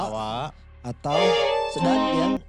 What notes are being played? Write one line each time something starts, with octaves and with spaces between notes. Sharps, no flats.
G#4 A#4 C#5 D5 F5
A5
C4 D#4